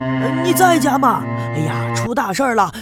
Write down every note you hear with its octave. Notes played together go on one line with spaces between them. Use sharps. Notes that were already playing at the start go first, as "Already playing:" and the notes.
Already playing: C3
A#2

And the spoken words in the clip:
你在家吗？哎呀，出大事了！